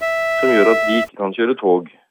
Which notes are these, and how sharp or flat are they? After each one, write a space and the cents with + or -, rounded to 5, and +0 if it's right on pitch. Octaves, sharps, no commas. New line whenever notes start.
E5 -5